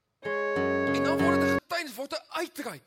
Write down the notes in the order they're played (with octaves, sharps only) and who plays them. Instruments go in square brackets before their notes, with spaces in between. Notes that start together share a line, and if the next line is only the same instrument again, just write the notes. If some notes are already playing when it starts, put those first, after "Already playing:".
[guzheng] G#3 [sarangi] C#5
[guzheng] F#2
C#3
[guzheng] F#2 [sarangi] C#5